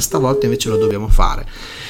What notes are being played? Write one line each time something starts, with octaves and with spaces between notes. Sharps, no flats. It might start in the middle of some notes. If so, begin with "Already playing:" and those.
G4
G#4
A4